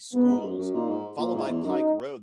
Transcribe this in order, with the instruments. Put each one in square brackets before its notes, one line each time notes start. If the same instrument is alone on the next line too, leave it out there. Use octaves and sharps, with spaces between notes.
[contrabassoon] G#2 [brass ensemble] B3
[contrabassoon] G#2
F#2
F#2
[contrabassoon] A#2 [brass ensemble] D#4
[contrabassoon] G#2
A#2
[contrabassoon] G#2 [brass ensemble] E4
[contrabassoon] E2
[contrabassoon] F#2 [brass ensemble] D#4